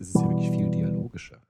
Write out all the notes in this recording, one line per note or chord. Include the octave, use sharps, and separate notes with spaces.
B2 E3 G3